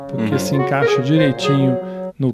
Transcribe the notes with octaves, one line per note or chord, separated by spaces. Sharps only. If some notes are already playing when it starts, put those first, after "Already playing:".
Already playing: C#3
F#3
F2 F4
C#3 F4
F#4
C#3
A#4
G#4
C#3
A#2 C5
F#3
G#4
F#3
F#3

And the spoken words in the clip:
porque Uhum. se encaixa direitinho no